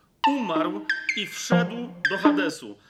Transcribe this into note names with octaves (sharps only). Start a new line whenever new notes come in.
A5
D#4
G6
C7
F3
G6
D4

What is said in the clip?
Umarł i wszedł do Hadesu.